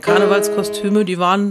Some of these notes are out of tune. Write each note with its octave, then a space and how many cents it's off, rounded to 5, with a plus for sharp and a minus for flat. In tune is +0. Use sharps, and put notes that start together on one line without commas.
G#3 +0 E4 -25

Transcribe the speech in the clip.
Karnevalskostüme, die waren